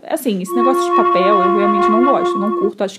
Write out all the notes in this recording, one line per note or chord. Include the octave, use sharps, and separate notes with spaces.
F4 C#6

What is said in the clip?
assim, esse negócio de papel eu realmente não gosto, não curto, acho